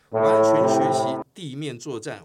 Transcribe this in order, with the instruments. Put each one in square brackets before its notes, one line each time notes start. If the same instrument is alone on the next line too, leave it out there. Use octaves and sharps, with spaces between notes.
[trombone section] A2
A2 C3